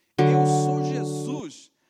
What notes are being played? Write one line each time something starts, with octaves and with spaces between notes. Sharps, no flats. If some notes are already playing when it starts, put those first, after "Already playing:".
D3 F#3